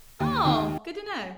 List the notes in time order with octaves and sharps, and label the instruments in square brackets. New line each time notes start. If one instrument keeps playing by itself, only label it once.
[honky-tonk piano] D#2
D#3